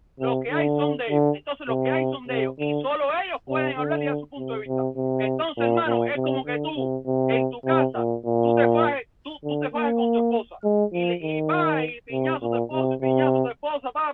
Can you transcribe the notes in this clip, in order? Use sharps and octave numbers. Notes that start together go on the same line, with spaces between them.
C3
D3
D3
C3
C3
D3
C3
D3
C3
C3
C3
A#2
A#2
C3
D3
C3
C3
C3
A#2
A#2
D3
A#3
G#3
F3
D#3
C3
A#2
C3
C3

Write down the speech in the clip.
lo que hay son de ellos. Entonces, los que hay son de ellos. Y solo ellos pueden hablar y dar su punto de vista. Entonces, hermano, es como que tú, en tu casa, tú te fajes, tú, tú te fajes con tu esposa. Y, le, y pa, y piñazo a tu esposo, y piñazo a tu esposa, pa,